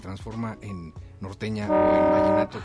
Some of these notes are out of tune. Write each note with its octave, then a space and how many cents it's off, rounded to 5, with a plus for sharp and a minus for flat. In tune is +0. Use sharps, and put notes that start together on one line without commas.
G3 -40 D#4 -25